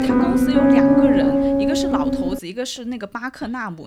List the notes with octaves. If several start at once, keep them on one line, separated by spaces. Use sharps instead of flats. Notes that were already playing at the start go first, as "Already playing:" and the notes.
Already playing: C4
B3
C4
C#4
D4
C#4
C4